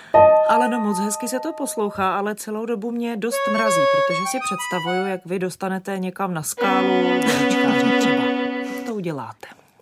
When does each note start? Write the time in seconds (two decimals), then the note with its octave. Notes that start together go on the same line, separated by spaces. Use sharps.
0.14 D#5 A5
3.32 C#5
3.53 C#6
3.65 C#5
4.10 C#6
4.25 G5
4.41 D#6
4.59 B5
4.86 F#5
6.58 B3 C#4